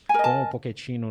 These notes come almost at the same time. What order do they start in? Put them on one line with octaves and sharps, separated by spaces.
G#5 A#4 D#5 A5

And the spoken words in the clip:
com o Pochettino